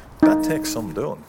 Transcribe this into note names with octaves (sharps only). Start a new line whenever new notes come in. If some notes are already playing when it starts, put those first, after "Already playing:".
D#4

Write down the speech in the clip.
That takes some doing.